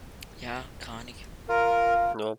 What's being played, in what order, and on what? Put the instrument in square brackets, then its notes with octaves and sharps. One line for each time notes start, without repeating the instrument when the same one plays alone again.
[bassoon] F4 [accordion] A#4